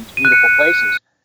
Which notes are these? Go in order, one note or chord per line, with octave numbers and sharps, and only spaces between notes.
D#7
F#6
C#7